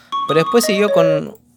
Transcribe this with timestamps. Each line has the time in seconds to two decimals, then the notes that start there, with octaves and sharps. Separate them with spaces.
0.12 C#6
0.29 D#6
0.46 C#6
0.63 D#5
0.88 C#5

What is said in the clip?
pero después siguió con,